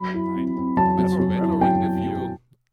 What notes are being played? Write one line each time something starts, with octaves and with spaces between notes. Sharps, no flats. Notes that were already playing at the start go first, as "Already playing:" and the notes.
Already playing: F#3 B5
E4
C4
C4
F#3 A5
F#3
F#3
E4
F#3 G5
E4
F#3